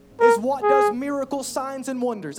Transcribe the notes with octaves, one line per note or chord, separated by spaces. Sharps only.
A#4
G#4